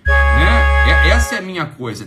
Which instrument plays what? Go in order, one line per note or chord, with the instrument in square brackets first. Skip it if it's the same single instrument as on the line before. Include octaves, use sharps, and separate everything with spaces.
[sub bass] C#2 [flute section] G#4 C#5 G#6